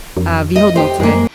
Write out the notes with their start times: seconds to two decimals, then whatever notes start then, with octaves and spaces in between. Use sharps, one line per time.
0.17 F2
0.56 D#5
0.76 G4 C5
1.00 F#2 G#3 A#3